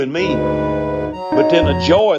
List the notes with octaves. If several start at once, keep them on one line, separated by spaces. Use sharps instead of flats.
D2 G#2 B4
F#3 A#5
D#4
F2